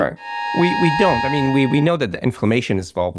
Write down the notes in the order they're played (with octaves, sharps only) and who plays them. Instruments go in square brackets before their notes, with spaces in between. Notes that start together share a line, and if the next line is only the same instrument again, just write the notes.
[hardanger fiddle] G#5 A#5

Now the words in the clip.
Right. We we don't. I mean, we we know that the inflammation is involved.